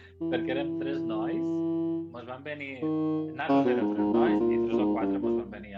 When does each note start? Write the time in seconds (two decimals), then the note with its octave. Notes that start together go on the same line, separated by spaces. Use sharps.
0.21 E3
2.82 D#3
3.49 C#3
3.65 B2
3.81 G#2
3.97 G#2
4.13 A#2
4.27 G#2
4.40 A#2
4.72 A#2
4.78 G#2
5.01 G2
5.22 A#2